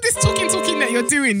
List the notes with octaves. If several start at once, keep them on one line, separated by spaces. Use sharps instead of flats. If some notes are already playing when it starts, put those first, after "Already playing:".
G3 A3 C5 D#5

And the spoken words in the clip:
this talking, talking that you're doing,